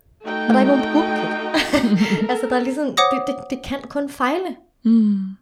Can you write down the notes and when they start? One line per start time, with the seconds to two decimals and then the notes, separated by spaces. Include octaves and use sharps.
0.25 A3 D#4 F#4 G5
1.98 A4 A#4
2.97 C5 C#5 F#5 D6 D#6 A#6